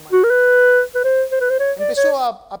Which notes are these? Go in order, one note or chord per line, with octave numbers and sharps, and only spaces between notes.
F#4
A#4
B4
B4
C5
C5
B4
C5
C#5
D5
C#5